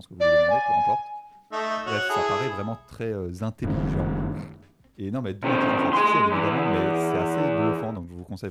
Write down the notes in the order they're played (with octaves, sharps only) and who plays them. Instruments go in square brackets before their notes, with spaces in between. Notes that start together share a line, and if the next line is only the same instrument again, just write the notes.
[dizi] D5
G#5
[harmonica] A3 D#4 E5
F#4 C#5
E4 G#4 A4
[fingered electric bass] F#1 D#3
[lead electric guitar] C3 D#3
G#4 C6
E2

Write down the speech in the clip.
ce que vous lui demandez peu importe. Bref ça paraît vraiment très intelligent et non mais d'où intelligence artificielle évidemment mais c'est assez bluffant donc je vous conseille